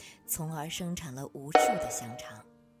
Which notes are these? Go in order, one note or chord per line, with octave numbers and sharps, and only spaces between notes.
D#5 F#5